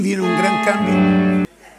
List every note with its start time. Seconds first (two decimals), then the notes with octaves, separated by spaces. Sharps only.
0.20 A3 G#4
0.79 G2 F#3 G3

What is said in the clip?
viene un gran cambio?